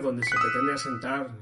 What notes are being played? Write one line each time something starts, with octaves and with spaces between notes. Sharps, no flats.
D#6 E6 F#6 B6 C#7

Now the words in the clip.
donde se pretende asentar